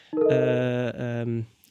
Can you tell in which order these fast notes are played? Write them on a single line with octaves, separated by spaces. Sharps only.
D#4 A#4 A4 D#5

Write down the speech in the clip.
eh, ehm,